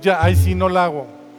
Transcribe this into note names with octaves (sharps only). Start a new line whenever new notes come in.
G2
F2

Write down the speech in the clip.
ya, ahí sí no lo hago.